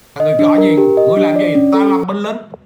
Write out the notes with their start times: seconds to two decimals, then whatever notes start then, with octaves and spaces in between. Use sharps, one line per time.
0.20 D#5
0.39 D4
0.58 A#4
0.78 G4
0.97 D#5
1.17 D4
1.36 D5
1.55 C#4
1.74 A4